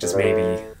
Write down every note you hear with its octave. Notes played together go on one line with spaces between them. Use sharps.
F2
G2
A2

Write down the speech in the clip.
just maybe